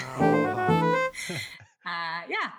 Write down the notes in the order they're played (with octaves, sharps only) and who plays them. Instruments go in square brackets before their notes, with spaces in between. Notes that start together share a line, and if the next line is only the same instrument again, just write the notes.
[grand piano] E3 A3 D4 [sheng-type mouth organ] G4
[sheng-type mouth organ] C5
F#4
F#4
[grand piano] E3 A3 D4 [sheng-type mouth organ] A4
[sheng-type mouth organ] B4
C5